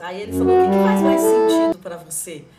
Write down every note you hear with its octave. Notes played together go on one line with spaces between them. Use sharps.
F#2
F#4
G3
E4
A4
E4